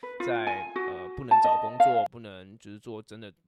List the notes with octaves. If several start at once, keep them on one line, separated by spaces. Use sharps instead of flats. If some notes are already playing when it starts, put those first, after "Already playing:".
B4
F4
G#5
F#4
A5
D#5
F5